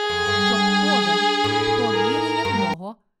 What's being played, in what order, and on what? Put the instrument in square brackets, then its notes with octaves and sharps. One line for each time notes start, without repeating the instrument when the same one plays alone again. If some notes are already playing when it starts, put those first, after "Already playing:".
Already playing: [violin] G#4
[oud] F2
G2
A2
[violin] A#4
[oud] G2